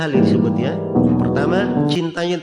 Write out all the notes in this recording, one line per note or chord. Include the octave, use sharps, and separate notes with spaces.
G#2 E3 G3 A#3
E2 B2 F#3 A#3 D#4
D3